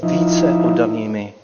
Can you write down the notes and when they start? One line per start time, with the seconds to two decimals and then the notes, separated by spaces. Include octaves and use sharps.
0.03 F3 D#4 E4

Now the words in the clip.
více oddanými